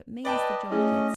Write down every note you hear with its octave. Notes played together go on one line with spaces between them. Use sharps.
B4 D5 D#5 G5 A5
A3 C#4 E4 G#4 D#5